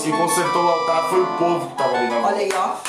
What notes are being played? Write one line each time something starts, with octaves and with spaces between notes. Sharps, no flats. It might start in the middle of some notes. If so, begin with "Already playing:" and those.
Already playing: A3
A5 C#6
A5 C#6
B5 D6
A3 D4 F4
G#5 B5
F#5 A5
G#5 B5